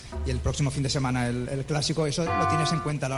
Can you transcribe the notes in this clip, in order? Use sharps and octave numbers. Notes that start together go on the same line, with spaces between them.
D2
G2 F4 G4 F#5